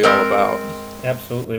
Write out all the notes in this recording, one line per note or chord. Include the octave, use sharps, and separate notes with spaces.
G#3 C4 A#4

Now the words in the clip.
really all about. Absolutely.